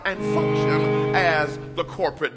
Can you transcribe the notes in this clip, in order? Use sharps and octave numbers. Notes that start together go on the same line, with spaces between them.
C3 D#3 G#3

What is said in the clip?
and function as the corporate